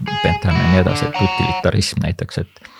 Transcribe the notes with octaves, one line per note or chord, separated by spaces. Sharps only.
G#4
E4 F#4
D3
F#5 A#5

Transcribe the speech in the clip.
Bentham ja nii edasi, et utilitarism näiteks, et